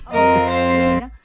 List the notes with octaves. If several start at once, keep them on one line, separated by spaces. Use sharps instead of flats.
F2 F3 C4 A#4 D#5
C5 F5